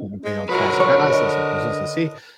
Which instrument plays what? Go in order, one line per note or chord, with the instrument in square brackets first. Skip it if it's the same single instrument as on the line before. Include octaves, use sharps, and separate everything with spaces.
[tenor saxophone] G#3
[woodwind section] F2 B2 [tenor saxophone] F#3 [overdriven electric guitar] A#4 B4
[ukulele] C#5
[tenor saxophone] D3 [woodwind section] D#5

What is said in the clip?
de, otras casas o cosas así.